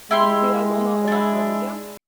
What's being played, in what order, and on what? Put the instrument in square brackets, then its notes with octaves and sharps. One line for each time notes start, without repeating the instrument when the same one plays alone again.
[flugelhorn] G#3 [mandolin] E4 G4 C6
[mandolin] D4 E4